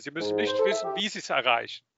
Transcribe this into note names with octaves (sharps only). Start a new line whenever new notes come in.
G#2
C5
A4
E5
G4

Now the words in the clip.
Sie müssen nicht wissen, wie Sie es erreichen.